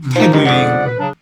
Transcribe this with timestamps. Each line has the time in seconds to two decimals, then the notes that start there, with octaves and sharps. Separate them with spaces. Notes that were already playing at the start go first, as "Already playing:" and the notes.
0.16 F3 A#3 D#4
0.33 C#2 G2 D#3
0.45 F2 G#2 D3 D5 F#5
0.85 B4
0.99 C#3 F#3 D4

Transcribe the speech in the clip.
太多原因了。